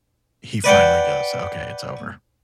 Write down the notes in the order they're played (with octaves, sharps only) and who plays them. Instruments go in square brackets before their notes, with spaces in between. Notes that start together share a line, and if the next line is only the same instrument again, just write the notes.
[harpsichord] B4 D5 F#5 G5